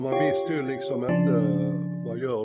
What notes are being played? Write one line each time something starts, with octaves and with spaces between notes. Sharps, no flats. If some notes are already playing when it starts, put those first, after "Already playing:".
F4 G4 C#5
C#3 F3 D4